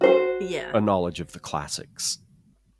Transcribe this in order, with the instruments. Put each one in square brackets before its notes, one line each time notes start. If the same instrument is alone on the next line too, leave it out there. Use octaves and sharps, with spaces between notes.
[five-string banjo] F#4 C5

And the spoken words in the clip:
yeah. a knowledge of the classics.